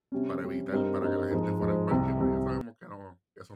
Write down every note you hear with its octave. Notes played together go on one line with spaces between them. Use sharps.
C3 G3 C#4
C3 G3 C#4
G2 G3 C4 D#4 A#4
G2 G3 C4 D#4 A#4
G#2 F3 G#3
G#2 F3 G#3
C2 C3 G3
C2 C3 G3